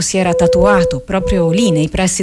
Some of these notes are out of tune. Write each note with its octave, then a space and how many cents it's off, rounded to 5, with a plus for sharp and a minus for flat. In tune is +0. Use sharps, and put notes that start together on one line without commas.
B4 +40
B4 +15